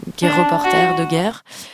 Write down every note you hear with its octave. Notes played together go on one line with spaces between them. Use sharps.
D4
F#4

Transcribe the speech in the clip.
qui est reporter de guerre